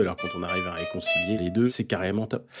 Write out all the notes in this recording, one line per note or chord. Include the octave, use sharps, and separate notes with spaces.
D5
D5
D#5
E5